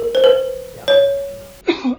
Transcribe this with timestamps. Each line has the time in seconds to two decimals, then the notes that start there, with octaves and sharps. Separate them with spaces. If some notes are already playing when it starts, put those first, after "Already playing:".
Already playing: A#4
0.15 C5
0.24 B4
0.88 C#5